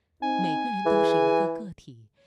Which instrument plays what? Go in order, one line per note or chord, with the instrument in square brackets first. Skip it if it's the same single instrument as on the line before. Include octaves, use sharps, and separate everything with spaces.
[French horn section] C4 D#4 [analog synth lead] G#5
[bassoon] E3 [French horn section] G#4